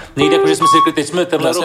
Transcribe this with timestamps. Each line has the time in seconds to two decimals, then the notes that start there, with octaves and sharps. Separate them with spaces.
0.21 G4
0.62 C#6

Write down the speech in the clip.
někde, jako, že jsme si řekli, teď jsme tenhle Jasně.